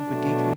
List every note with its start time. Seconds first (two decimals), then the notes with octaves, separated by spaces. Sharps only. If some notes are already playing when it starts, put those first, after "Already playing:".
Already playing: D4
0.10 B2 F#3 A3